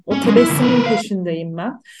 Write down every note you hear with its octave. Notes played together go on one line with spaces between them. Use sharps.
C#4
F#3 G#3
E4
D3 F3
A#4 B4
F5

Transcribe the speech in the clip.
O tebessümün peşindeyim ben.